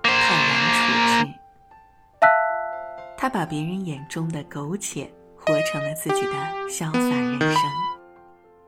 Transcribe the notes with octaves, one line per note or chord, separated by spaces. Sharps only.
A#3 C5
E5 F5 A5 E6 F#6 B6
D#5
G4
B3
D#3
B5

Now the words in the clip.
泰然处之。他把别人眼中的苟且，活成了自己的潇洒人生。